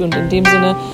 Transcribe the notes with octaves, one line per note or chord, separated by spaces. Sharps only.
C3
G4